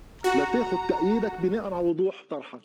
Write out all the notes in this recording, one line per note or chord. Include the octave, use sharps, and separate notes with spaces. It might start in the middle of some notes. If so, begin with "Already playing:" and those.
F#4 A#5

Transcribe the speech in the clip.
لتاخذ تأييدك بناء على وضوح طرحك.